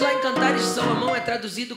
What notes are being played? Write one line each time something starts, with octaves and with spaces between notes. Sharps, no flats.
C5
F#3 A#3 B3 D#4
F2 G#2 B2 D3
F5